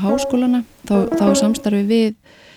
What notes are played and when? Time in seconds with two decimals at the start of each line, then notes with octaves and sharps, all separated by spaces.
0.09 C#4
0.95 A#3
1.12 E4
1.20 D#4
1.27 C#4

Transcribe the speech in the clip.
háskólana. Þá, þá samstarfið við